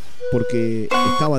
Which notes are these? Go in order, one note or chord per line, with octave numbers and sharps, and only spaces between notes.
B4
B3 C5 F#5 C#6